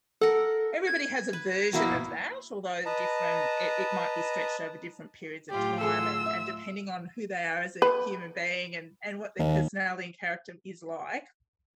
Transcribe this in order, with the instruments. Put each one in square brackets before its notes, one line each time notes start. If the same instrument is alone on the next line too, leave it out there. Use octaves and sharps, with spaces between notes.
[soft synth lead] A4 [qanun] A#4 F#5
[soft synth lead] G#6
[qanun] B4
B2 A#3 E4
[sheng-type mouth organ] B4 D#5 A5 A#5
[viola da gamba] A2 F#3 F4 [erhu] G4
[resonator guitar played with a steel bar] G#4 A4 [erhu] E6
[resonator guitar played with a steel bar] E5
[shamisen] B4
[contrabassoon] D#2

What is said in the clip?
everybody has a version of that, although different, it, it, might be stretched over different periods of time and, and depending on who they are as a human being and, and what their personality and character is like,